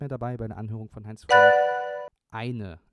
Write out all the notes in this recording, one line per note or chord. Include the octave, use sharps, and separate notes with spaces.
B4 D5 F#5 B5 F#6 A6